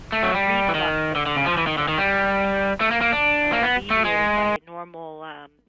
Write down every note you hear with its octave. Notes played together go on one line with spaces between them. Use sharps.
A3
F#3
G3
E3
D#3
D3
D3
C#3
F3
E3
D#3
D3
D#3
G3
A3
A#3
A#3
D4
A#3
B3
A3
G#3